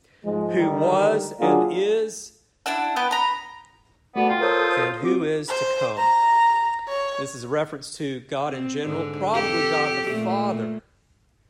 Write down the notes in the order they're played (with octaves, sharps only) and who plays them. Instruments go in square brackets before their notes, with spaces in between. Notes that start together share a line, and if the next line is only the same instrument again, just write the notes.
[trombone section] G#2 F3 G#3
D3 D#3 G3
F#3 A#3 D4 F4 G#4
[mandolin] D4 E4 F#5 E6
B3 B4 G5
A#5 B5
[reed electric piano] A3 F#4 A4 [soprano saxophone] B3 [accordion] D5
[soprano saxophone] F4 [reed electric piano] G5 C6
[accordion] A4 C5 D#6 [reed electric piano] A#4 C#5
[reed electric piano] C4 F4 F#4 [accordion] D6
[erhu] C5
A#5
C#5
[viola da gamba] C4
G#2 D3
F2 G4 A4
A#2 A3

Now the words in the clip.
who was and is and who is to come. This is a reference to God in general, probably God the Father.